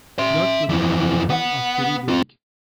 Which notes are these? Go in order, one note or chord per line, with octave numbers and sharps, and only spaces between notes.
E5 C6
F2 E3
B3 F#5
C4 F4